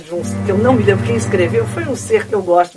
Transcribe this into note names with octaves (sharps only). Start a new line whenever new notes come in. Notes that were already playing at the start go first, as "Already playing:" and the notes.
G2 A#2